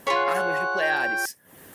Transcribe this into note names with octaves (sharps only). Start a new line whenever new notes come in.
F4 G#4 C#5 B5
F#5
F5
F#5
G5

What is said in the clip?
armas nucleares.